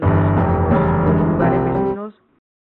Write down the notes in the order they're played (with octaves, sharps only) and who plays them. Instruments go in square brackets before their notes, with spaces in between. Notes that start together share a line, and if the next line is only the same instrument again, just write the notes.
[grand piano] G1 G2 E3
F1 F2 C3
F1 E2 C#3 G3 C#4
G1 G2 E3 G#3
C2 C3 F3 C4
G3 C4